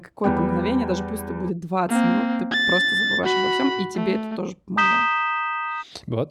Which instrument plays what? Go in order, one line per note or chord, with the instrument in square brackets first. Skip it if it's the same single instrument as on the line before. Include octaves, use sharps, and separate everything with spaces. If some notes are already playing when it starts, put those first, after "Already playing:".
[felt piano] E2 G3 B3 G5
[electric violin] A#3 C4
A6
F#4 B5
A3
[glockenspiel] A#5 D#6 G6 B6 E7 G7